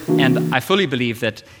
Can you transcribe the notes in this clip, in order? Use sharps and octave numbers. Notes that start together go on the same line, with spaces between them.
C#3 E3 A#3 D4 F#4